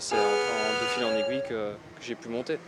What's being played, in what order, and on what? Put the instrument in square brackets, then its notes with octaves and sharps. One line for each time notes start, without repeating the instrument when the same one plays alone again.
[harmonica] B3 [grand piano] G#4 [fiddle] F6
[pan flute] C#5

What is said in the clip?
C'est en, de fil en aiguille que, j'ai pu monter.